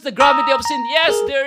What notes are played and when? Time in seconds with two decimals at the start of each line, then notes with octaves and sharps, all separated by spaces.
0.20 A#5 D#6 E6
0.65 A#5
1.08 G#4 A#4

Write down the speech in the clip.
the gravity of sin. Yes, there